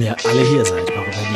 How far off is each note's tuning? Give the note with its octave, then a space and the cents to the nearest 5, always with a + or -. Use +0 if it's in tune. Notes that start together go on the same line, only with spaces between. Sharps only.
A#4 -40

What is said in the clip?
ihr alle hier seid, warum ihr